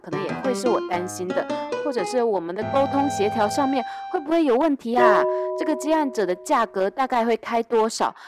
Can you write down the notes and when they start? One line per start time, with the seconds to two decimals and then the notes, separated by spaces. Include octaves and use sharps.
0.13 D3
0.29 E2
0.44 G3
0.66 F4
0.93 G#2
1.30 C#4
1.50 D4
1.72 B4
1.98 G#4
2.61 E2 G#2 E5 G5
4.97 F#4 D#5 B5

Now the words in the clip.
可能也会是我担心的。或者是我们的沟通协调上面会不会有问题啊？这个接案者的价格大概会开多少？